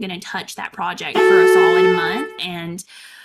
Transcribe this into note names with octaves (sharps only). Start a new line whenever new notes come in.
F#4 A4